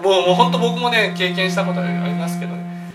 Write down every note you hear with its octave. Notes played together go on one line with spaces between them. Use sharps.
F3
F3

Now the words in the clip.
もうもう本当僕もね経験したことありますけどね。